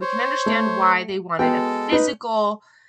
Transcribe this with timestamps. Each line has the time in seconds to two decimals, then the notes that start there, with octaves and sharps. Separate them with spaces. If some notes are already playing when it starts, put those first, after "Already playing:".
0.01 C5 C#5
0.46 A3
1.39 G#3 B3 F#4 A4 G5
1.92 D#4 B4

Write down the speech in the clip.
We can understand why they wanted a physical,